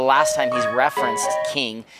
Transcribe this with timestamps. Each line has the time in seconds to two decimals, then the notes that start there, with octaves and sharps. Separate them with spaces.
0.14 D#5
0.52 C#6 D#6 G#6
0.97 G#3 C#5 F#5 B5
1.23 C#5 D#5 G5